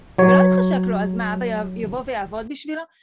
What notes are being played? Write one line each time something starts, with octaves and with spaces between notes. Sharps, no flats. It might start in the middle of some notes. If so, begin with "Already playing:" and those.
F#3 C#5